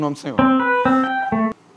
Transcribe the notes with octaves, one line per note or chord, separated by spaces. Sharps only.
C4
B4
C4
G5
A3